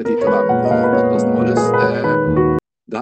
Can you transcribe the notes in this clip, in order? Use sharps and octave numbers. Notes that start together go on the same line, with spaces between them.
B3 A#4
C#5
G#3 B4
A#2 F#5
D#5
A#2 F5
B4
B3 C#5
G#3
A#2
A#2 G#4
A#4
B4
G#3 C#5
D#3 B4
D#2
F#4